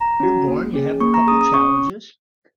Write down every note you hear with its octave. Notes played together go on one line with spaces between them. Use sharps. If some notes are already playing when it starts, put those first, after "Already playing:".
Already playing: A#5
C#4 F#4
A#3
C#4 G#4
A#3 C#6
A#5
C#4 G#4 D#6
D#6
C#4 C#6